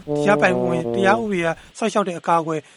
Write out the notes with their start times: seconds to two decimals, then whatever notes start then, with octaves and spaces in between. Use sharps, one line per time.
0.08 D3
0.46 B2
0.84 A#2